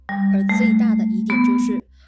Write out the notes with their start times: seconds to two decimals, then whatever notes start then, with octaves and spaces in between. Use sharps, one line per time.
0.09 G3
0.49 A3
1.30 B3